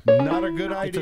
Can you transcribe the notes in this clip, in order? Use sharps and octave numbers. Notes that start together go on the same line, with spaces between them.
C#5
C#4
E4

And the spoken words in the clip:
Not a good idea.